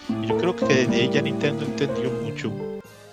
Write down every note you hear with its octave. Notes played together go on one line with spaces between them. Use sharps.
A2
A4
A#3 A#4
A2 C5
G3 A#4
A2
A#3
A2
C5
A#3 A#4
D3
G3
A4